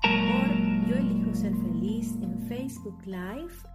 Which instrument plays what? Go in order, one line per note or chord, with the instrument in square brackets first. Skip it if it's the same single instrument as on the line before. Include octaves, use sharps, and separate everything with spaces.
[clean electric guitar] A#2 F#3 G#3 A#4 A5 A#5